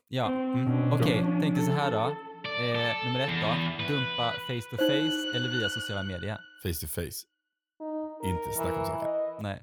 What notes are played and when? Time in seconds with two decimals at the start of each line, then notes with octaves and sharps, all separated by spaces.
0.24 C4 C6
0.66 B2 C#4 D4
1.02 F3
1.56 A4
2.45 D5
2.75 A4
3.28 E2
3.80 B4
4.79 D#4 C5 F#6
7.80 D#4
8.21 A#4
8.57 E3
9.02 D#5